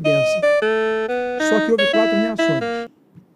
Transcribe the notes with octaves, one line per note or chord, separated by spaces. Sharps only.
D#5
D5
A3
B3
D#4
C#5
E4
E4
A#3